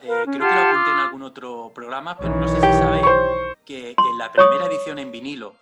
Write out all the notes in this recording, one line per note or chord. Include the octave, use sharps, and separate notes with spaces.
A#4 B4 F5
C#4
F4 G4 F#5 A5
D6 E6
B1 D#3 E3 C#5
G4
C5 C#6
C6
C#5 C#6 D#6